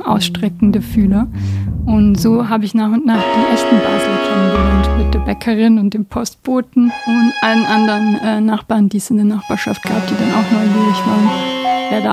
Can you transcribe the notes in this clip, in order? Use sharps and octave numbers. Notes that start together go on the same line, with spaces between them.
F3
E1 A#3
A1 E2 A3
G2
D#1 A#1 D#2 G#2
C#3 E3 F3
B3 C#4 F4 G#4 A#4 C#5 E5 A#5
C#2 G#5 D6
G#5
G#5
F#3
F5 A5
B5
C4 A5 C#6
F#5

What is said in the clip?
Ausstrecken der Fühler. Und so habe ich nach und nach die echten Basler kennengelernt mit der Bäckerin und dem Postboten und allen anderen äh, Nachbarn, die es in der Nachbarschaft gab, die dann auch neugierig waren, wer da